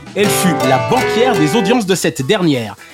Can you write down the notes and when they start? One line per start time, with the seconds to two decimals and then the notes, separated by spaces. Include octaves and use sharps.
0.24 D3 G3 C4
0.60 E3 A3 D4
0.97 C#3 F#3 B3
1.34 B3 D4 G4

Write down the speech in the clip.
elle fut la banquière des audiences de cette dernière.